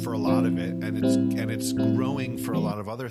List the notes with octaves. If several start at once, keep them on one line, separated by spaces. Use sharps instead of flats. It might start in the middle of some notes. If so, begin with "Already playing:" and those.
Already playing: A2 F3 C4 E4
A2 F3 C4 E4
A2 G3 C4 E4
A2 G3 C4 E4
E3 G3 B3